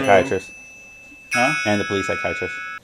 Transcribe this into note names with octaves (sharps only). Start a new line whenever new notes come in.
E7
E6 F#6 G#6 C#7 D#7 E7